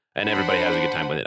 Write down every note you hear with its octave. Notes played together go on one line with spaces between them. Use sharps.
D4 C5 F#5 B5